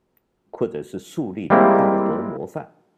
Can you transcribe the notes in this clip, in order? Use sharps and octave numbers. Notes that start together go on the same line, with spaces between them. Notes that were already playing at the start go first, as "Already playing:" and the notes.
G3 G#3 A#3 C4 E4